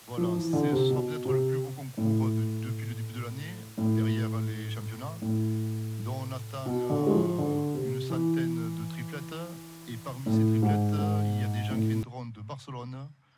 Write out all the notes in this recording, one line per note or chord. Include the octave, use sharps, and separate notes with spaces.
F3
E3
D3
C3
B2
C3
A2
A2
A2
B2
D3
G#3
F3
D3
C3
E3
A2
G#2
G#2
A2